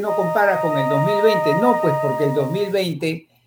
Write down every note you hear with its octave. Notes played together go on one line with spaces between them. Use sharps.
D#5 A#5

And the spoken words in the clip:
no comparas con el 2020? No, pues porque el 2020